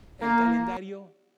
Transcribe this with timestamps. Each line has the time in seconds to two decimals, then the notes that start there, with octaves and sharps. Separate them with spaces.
0.22 A#3